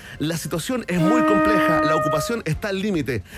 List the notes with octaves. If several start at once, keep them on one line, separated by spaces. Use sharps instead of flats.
D#4 D#5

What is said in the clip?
la situación es muy compleja, la ocupación está al límite,